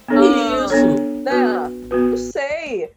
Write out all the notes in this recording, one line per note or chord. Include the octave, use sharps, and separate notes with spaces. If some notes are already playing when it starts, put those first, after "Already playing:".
B3 D4 A4 C#5
B3 D4 A4 C#5
B3 F#4 B4
B3 F#4 B4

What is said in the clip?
ah, Isso. Né? Não sei.